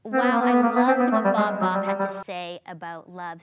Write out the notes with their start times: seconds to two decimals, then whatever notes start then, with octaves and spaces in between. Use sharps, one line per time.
0.13 C4
0.22 B3
0.32 A#3
0.41 B3
0.52 B3
0.63 A#3
0.76 B3
0.87 C4
1.00 B3
1.12 A3
1.24 G3
1.37 G#3
1.61 F#3
1.74 G3
1.87 G3
1.99 G3